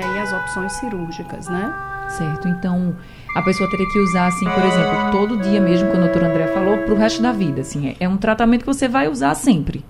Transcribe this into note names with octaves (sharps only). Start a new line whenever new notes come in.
B4 G#5
G4 G6
D6 C7
G#3 C#5 F#5 B5
E4 C#5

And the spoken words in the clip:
aí as opções cirúrgicas, né? Certo. Então, a pessoa teria que usar, assim, por exemplo, todo dia mesmo, quando o doutor André falou, para o resto da vida. Assim, é, é, um tratamento que você vai usar sempre.